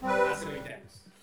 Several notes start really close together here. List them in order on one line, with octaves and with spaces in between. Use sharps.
C4 G3 B4